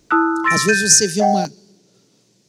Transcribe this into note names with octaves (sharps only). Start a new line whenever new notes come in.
E4 A5 D#6 E6 F#6
C6 E6 A6 A#6 D7
G6 A6 D#7
D#5 F#5 G5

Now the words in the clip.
às vezes você vê uma